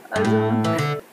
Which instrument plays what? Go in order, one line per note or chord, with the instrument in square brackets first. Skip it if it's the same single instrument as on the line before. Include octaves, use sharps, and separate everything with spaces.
[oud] G2
A2
E3
D3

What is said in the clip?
Also